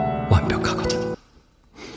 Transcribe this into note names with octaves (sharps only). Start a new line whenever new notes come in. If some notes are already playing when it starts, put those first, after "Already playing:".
Already playing: E1 D2 C3 E5 F#5
A1 A2 F#3
B4